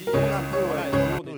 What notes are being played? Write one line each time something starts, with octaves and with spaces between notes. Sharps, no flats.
A#4
C#2 C#3 C#5
C#5
C#2 C#3 C#5